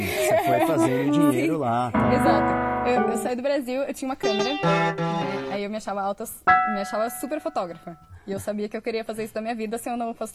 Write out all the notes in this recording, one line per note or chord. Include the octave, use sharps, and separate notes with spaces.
D#5
F5
E4
E4
B4
D4
D2 B2 B3
E4 C#5
G#3 A3 G4 F#5
G4
G4
E3 G3
E3
C3
F#5 E6 G#6 B6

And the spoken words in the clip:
Você foi fazendo dinheiro lá tal. Exato. Eu, eu saí do Brasil, eu tinha uma câmera, né? Aí eu me achava alta, me achava super fotógrafa. E eu sabia que eu queria fazer isso da minha vida se eu não fosse